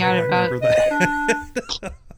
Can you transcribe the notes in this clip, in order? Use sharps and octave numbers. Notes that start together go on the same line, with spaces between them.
B4
D#5
D4